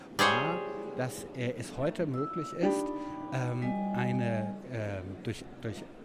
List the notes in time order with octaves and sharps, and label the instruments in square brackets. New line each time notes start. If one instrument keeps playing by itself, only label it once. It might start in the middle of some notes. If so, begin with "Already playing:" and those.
[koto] G3 G#4 C5 C#5
[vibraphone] E6
[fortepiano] D4 G4 [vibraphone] D#4 B5
[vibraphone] G3 D#5 G#5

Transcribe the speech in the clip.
war, dass es heute möglich ist, ähm, eine äh, durch, durch,